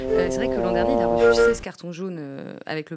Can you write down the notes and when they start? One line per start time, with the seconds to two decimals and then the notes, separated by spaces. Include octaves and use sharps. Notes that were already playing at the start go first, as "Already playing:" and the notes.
Already playing: C3
0.09 A4
0.56 A#2
1.20 A#4
1.36 A#4